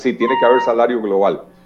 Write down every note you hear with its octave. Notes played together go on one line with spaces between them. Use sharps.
C6
A#5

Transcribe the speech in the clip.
Sí, tiene que haber salario global,